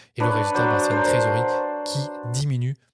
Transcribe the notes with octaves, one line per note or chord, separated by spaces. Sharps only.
D4 B4 C#5
F#3 C5 D5
D4 A#4 C5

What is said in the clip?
Et le résultat, c'est une trésorerie qui diminue